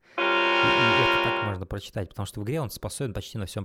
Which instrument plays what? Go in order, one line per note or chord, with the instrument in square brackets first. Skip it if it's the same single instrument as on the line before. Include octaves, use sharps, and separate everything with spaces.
[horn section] C3 G3 C#4 F4 F#4 A#4